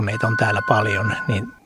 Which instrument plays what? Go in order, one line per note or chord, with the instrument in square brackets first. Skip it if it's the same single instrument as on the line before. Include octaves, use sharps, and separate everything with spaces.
[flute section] C6 F#6